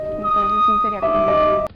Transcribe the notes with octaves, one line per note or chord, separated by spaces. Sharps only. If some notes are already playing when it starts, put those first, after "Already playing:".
Already playing: D#5
D#6
E5 D6
D#5